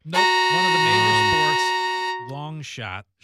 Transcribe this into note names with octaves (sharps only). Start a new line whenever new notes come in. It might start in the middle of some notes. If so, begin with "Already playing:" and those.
F#4 A#5